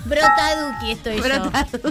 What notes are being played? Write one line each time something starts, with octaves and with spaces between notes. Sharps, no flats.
G#5 A5 E6 A#6